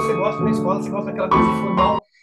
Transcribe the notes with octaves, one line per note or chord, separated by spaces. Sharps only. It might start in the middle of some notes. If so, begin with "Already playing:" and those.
Already playing: D3 F#3 A3 C#6 D#6
D3 F#3 A3
D#3 F#3 A3 C4 B5 C#6
A#5 C6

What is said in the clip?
você gosta na escola, você gosta daquela coisa formal.